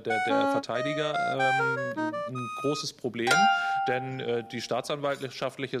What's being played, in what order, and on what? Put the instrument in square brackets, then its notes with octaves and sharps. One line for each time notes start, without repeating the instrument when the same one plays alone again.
[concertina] F#5
C#4
D#5
F5
G5
A#4
C#5
D#4
D5
D#6
[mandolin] F5 G5